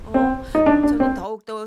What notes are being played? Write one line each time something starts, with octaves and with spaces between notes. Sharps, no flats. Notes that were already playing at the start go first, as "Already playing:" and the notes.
C4
D#4
D4
D4
C4